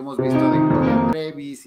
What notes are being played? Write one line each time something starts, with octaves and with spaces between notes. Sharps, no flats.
C3
D#4
D#3
F2
A#3